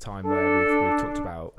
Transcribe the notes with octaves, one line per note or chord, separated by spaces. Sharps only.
D4 A4